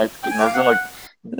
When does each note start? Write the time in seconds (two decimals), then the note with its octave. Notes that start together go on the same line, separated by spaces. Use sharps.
0.23 G5
0.31 G#5
0.39 D6
0.46 F5
0.54 F#5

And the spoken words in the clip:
あいつき謎の電